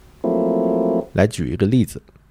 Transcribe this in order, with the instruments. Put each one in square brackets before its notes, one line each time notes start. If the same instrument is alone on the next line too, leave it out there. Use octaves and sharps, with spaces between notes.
[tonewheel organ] F3 F#3 A3 A#3 C4 E4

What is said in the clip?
来举一个例子，